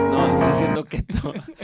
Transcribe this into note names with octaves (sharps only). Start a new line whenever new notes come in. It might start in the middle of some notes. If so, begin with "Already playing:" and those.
Already playing: F#1 A#4
F2 C#3 F3
A#1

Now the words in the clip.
No, estás haciendo keto.